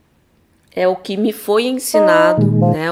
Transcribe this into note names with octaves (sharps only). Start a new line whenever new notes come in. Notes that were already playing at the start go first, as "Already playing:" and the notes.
D#4
A#2 D#3 G#3
F3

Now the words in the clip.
é o que me foi ensinado, né?